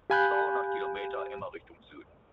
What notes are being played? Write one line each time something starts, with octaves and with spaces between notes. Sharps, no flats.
G4 F5 G#5 B5 F#6 G6